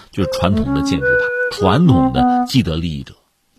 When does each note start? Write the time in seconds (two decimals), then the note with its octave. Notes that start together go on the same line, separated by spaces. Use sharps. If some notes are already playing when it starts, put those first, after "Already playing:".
0.18 C5
0.51 A3
0.65 C#4
1.00 B4
1.57 G#4
1.84 C4
2.14 B3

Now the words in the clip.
就是传统的建制派，传统的既得利益者，